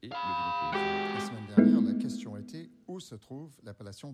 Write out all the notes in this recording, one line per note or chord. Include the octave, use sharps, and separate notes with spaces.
F5 B5
G#3 F#4 G4
G#3 A3 B3 D#4 E4